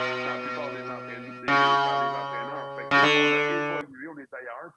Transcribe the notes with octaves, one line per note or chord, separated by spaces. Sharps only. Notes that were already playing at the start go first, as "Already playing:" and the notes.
Already playing: B2
C#3
C#3
D3